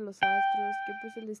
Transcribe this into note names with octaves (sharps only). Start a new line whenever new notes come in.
G5